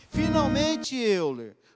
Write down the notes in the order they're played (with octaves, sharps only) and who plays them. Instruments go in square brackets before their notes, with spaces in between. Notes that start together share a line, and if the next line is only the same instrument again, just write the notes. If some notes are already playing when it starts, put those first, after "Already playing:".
[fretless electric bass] B1 G2 [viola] A#3 D#4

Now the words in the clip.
Finalmente, Euler,